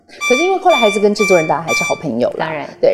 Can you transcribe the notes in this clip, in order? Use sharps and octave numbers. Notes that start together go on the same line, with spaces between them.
D6
D6
D6
D6